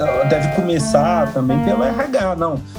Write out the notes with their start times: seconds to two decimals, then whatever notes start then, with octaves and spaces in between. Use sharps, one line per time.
0.04 B2 D#5 F5 G5
0.79 A3
1.48 A#3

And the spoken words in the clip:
deve começar também pelo RH, não.